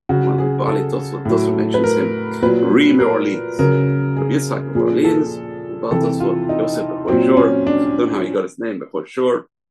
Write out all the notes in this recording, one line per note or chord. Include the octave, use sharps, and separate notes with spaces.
C#3 F#3 F#4
G#4
A4
A2 F#3
B4
A#4
A#2 F#3 B4
A#4
C#3 F#3 A#4
G#4
A#2 F3 G#4
A4
C3 E3 A4
F4
D#4
A#2 F#3 C4
C#4
D4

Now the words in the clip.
One of the Bale Tosfot, Tosfot mentions him, Rime Orleans. Rabbi Yitzhak of Orleans, the Bale Tosfot, Yosef Bechor Shor. Don't know how he got his name, Bechor Shor,